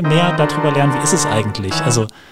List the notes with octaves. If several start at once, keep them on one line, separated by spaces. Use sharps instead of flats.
D#3 C4 E4 A#4 D#5 G5
D3 D4 F#4 A4 A#4 C5
D#3 E3 C#5 F#5 G#5 E6